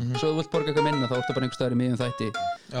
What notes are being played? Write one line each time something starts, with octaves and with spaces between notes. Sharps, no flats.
G#4
A4
A#4
E5
F#5
E5
C#5
F5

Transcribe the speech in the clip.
Svo þú vilt borga eitthvað minna þá ertu bara einhver staðar í miðjum þætti. Já.